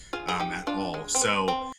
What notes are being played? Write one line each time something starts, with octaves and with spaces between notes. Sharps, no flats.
F4 G#4
G#4
D#4 G4
D4 F4
G#3
C4
B3
C4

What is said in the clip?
um, at all. So